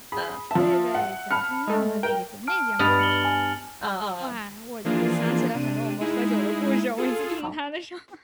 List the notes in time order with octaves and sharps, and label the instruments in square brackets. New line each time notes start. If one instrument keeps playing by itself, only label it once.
[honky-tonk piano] G#4 [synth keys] B5
[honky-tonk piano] F3 A5 [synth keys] E5
[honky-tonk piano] F#5
[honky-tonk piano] A5 B5 F6 [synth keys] C#7
[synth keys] G#3 A3
[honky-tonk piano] A#4 [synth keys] G5
[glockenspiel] A5 F6 D7
[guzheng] G2 B3 D#5 [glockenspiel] F6 A6 F7
[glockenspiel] C#7 F#7 G7
G#5
[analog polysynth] E3 F3 A#3 D4 F4 G#4
C3 D4 D#7
G#3 D#4 E4 G#4
F4 G#4 A4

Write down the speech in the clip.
嗯对对，讲精酿的那个节目，那个节目可好了。啊啊啊！哇，我就想起了很多我们喝酒的故事。我每次听他的时候，